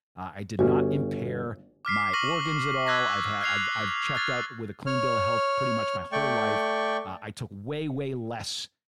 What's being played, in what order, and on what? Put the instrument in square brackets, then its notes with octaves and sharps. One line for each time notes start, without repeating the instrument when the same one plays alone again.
[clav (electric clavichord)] G1 C#4 [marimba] F#4
[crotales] D6 F6 B6 C7
C#6 F6 A#6 D#7 F#7
E6 F#6 G#6 A#6 B6
F6 G#6 C7 F7
F6 G#6 A6
[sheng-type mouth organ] C#5 F6
A3 D5 G5 C#6